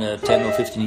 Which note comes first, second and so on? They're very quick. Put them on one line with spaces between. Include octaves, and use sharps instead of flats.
G#4 G4 E5 D#5